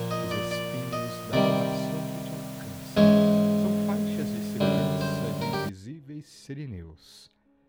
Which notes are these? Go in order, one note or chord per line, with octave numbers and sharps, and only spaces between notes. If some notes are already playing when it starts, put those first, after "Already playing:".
Already playing: A#2 F3 A#3
D#5
D5
D5
D#5
C3 D#3 G3 D5
G#2 E3 G#3 C#4 C#5
F#2 D3 G3
C5
A#4
G4